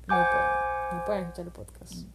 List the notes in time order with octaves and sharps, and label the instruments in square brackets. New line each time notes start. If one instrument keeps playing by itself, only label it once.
[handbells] C5 F#5 G#5 D6 G6